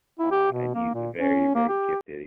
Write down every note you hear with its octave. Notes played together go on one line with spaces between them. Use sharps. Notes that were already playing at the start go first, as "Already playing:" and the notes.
E4
G4
B2
A#3
A#2
C#4
A#3
G4